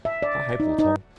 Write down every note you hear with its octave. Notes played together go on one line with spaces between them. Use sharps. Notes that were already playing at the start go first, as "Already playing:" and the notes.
E5
D5
D#4
D#4